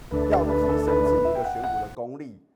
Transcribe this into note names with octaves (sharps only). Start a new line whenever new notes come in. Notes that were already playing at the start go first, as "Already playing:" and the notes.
D2 D3 A3 D4 B4
G4
B4
A4
B4
B4
E5
G5
F#5
F#5